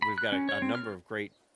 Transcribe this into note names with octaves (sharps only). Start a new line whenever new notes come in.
B5
F#6
C#4
C#5
C4
F6